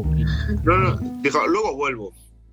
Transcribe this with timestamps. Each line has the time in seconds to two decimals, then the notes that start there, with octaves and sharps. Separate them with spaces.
0.03 C#2 D#3
0.29 A1 D2
0.63 A#1 A2
0.79 E1 C3
1.01 B3